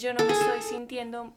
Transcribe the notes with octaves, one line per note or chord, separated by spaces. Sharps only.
A4
G#4
A4